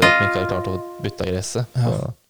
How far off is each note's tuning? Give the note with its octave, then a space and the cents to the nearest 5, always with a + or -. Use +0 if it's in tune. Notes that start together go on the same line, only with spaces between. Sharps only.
F4 +0 D#5 +0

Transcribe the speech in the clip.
det at de ikke hadde klart å bytte gresset på